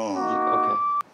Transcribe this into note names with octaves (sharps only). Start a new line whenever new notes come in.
A#3 D#4 F#4 D6